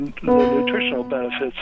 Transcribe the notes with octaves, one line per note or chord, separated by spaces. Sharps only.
B3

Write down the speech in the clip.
the the nutritional benefits